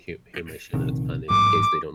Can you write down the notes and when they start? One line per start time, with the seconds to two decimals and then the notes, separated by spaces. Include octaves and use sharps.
0.74 A#1 C3 D#3
1.30 A1 G#2 F#3 D6